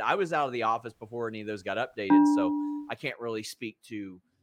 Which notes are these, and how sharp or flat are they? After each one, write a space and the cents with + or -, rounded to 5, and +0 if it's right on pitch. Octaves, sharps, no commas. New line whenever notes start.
D4 +0 A#5 +40